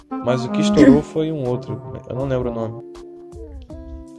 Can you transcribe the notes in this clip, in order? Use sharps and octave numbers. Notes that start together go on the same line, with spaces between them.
C4
A#3
G#3
C3
C3
C3
C3
A#2